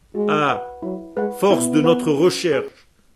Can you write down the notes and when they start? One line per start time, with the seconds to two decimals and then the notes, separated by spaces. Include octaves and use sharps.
0.15 G#3 F#4
0.49 B4 F#5
0.82 F#3 E4
1.16 G#3 B4 F#5
1.50 B3 E4
1.84 B4 F#5
2.18 C#4
2.52 G#4